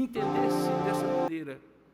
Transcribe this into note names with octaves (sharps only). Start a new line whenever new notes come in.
D3 F3 C4 G4
A4
G4
G4
F4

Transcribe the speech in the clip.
entender-se dessa maneira